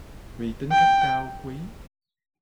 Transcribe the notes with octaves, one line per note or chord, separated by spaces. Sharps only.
G5